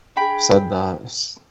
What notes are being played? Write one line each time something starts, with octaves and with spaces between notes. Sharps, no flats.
D4 G#4 G5 B5